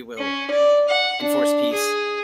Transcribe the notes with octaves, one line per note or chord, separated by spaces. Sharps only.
C#4
D5
F#5
D4
G#4